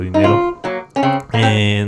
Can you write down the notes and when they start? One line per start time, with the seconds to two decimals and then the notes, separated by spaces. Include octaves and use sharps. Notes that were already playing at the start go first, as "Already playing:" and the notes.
0.14 D#4
0.24 C#3 F4
0.64 F#3 A#3
0.96 C#4
1.03 C#3 C4
1.34 A#3
1.42 F#3 C4